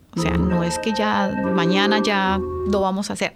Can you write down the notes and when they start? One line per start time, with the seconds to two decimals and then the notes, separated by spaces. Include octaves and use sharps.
0.19 D#2 F3 D#4 E4 G#4 A4
0.50 C5 D#5 A5
1.45 D4 E4 G4 C5
2.25 E2 F#4